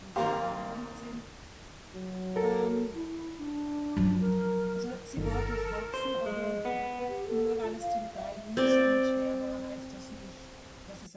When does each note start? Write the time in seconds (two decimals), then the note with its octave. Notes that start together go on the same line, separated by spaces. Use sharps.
0.16 G#1 A#3 G4 F5 A#5 C6
1.95 F#3
2.36 A4 A#4
2.94 E4
3.38 D4
3.97 F3 F#3
4.21 A#4
5.17 G1 D#3 A4 A#4
5.94 C5
6.26 G#3
6.65 B3
7.09 G4
7.27 A4
7.63 F4
7.80 F5
8.15 E5
8.57 C4 D5